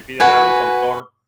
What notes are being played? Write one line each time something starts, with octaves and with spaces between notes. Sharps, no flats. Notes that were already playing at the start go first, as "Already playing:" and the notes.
F#4 B4 G#5